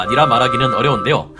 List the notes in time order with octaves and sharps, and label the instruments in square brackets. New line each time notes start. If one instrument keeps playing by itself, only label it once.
[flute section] C5 D6 E6